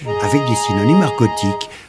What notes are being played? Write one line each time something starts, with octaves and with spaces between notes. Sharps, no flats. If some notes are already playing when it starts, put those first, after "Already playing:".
G#4 D#5 A#5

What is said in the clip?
avec des synonymes.